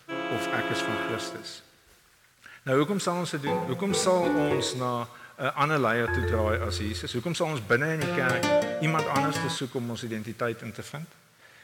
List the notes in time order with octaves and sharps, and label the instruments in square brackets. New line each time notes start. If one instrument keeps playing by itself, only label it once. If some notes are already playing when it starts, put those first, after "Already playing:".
[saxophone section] C#3 F3 E4
[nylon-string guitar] A2 E3 C4 G#4 A5
F3
D#3 G4 A4 B4
G#3
D2 D4 F#4 B4 G#5
E4 F#4 A4 A#4 C#5 D#5
[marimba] F2
A4
[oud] F3
C#3
D4
A#3
A#4
C#4
E3